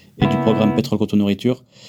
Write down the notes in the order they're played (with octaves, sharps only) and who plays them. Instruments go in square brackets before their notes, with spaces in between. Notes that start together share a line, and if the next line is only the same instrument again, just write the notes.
[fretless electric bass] C#3 A#3 [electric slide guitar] B3 E4